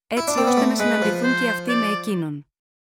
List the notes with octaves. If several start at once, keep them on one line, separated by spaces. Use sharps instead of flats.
E4
D4
C4 D5
B3
A3
G#3 B4
F3
C5
D5